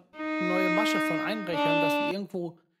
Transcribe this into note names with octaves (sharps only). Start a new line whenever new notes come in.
D#4
D4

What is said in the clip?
von neue Masche von Einbrechern, dass die irgendwo